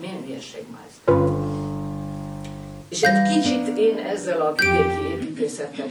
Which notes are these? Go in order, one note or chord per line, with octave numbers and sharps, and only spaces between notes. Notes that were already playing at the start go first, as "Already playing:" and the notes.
G1 C#4 F4 B4 C6
E3 G3 F5 G6 A#6
A#3 B3 D4
F2 G4 G6 D7